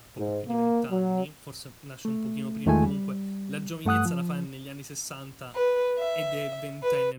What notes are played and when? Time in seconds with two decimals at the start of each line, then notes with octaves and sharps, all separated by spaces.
0.18 G#2
0.48 A#3
0.89 F#3
2.05 A3
2.66 E2 D#3 G#3 A3 F4 G#5
2.86 G3
3.85 G2 A3 F#5 D#6 F#6
4.06 F3
5.54 B4
5.98 E5
6.82 B4